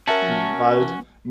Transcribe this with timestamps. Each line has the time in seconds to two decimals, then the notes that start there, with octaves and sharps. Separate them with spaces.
0.08 C#4 F#4 A#4 E5 A5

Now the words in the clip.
mhm. Wald, mhm.